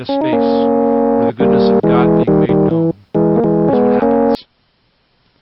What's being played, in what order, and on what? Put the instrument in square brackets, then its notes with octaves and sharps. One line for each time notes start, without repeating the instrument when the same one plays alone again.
[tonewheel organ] C#4
D#4
A#3 C#4
G3 A#3
E3 G#3
D#3 G3
D#3 G3
E3
E3 G#3
A#3
E3 G#3
C#4
G#3 B3
A#3 C#4